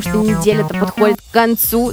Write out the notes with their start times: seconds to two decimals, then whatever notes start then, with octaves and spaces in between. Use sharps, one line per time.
0.06 F3
0.28 E3
0.52 D#3
0.74 F#3
0.97 A#3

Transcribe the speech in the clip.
что неделя-то подходит к концу.